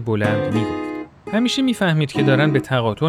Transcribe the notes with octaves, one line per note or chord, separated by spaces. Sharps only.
D3 B3 C4 F4 C5
B3 D#4 F4 G#4
G#4
D#5
G3 G#3 D#4 E4 F#4